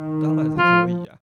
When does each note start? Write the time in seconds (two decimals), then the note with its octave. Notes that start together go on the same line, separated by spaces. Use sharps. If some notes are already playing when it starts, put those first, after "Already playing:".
Already playing: D#3
0.58 F3 F4